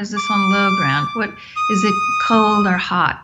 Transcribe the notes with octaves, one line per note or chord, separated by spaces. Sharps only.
D6
D#6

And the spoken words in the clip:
Is this on low ground? What is it cold or hot?